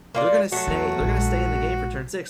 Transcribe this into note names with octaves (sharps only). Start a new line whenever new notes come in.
A#3 F4 D5
F#3 A3 F#4
E2
A#1 G#3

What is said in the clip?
they're gonna stay. They're gonna stay in the game for turn six.